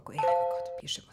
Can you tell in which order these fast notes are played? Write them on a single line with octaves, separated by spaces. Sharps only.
A5 C5 F5